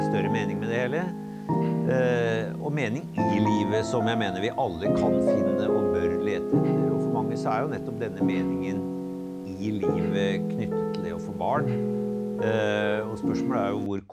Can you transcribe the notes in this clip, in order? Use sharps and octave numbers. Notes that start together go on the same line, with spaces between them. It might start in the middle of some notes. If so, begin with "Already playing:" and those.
Already playing: D#3 G#3 C4 G#5
A5
E3 G3 A#3 A#5
A2 F3 A3 C4 A5
A#5
E5
F5
C3 F3 G#3 C4 D#5
C5
C#5
C5
G#4
C3 D#3 F#3 G#4
C#3 F#3 B3
G#4
E3 G#3 B3 A4
A4
B2 G#3 B3
A#4
A4
C#3 F3 A#3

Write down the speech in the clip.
større mening med det hele. Eh, og mening i livet, som jeg mener vi alle kan finne og bør lete etter. Og for mange så er jo nettopp denne meningen i livet knyttet til det å få barn. Eh, og spørsmålet er jo hvor